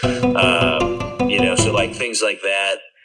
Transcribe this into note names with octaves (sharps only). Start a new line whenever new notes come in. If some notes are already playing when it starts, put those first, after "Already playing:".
B2 E5
B3
B2
B2
D4 F4
D4
B3
B3
A2 E4
E4